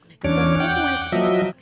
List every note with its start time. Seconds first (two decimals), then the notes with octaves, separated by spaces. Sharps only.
0.24 E2 C#4 D4 C#5 D6
0.60 F#5 G5 D6
1.12 F3 F#3 D#5 E5